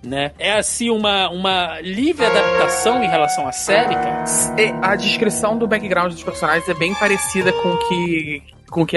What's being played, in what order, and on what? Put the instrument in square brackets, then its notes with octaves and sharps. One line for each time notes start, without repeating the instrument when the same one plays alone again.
[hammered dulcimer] F3 [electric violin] A#4 C#5
[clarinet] F#5
[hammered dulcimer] A#2 D#3 E3 F#5
[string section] C#5 C6
G#5 A5 D6
[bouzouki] A#4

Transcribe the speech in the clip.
né? É assim uma, uma livre adaptação em relação à série, cara? É, a descrição do background dos personagens é bem parecida com o que, com que